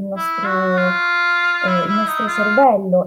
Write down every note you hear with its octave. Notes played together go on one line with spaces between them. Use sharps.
E4
F#4
F4
E4
E4
D#4
F4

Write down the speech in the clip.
nostro, eh, il nostro cervello